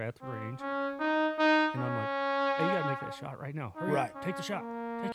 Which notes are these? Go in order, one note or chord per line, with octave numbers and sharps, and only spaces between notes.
C4
C#4
D#4
D#4
C#4
D#4
C#4
A#3